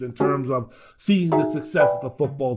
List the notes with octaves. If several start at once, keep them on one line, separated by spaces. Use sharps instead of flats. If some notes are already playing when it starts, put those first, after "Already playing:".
G#3 C#4 F#4 G4
D#4 F#4 G#4 E5 G#5
B4 D5 E5 G5 G#5 B5
C#3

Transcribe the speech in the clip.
in terms of seeing the success of the football